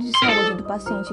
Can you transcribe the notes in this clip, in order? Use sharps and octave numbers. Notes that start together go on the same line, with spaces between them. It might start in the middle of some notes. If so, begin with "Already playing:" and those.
C6
A#4
A4